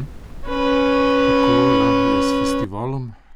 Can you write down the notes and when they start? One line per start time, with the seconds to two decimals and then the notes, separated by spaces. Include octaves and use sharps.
0.48 C#4 B4